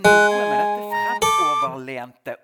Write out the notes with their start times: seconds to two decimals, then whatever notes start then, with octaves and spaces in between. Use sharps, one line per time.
0.05 G#3 F#6
0.31 G#5
0.91 A#5
1.22 A4 D6